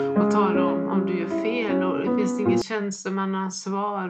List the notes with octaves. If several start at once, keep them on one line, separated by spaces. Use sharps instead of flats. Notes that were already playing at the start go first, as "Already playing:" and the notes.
Already playing: C#3
G#3
C#4
G3
E4
C#4
B3
A#2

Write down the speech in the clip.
att tala om om du gör fel. Och det finns inget tjänstemannaansvar.